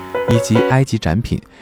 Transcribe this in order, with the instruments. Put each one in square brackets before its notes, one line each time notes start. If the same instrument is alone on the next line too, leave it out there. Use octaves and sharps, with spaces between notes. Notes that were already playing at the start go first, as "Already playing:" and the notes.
Already playing: [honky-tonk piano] F#2 F#3
[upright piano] B4
B4
C#5
[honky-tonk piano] C#4 F#4 [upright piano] B4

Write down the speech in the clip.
以及埃及展品，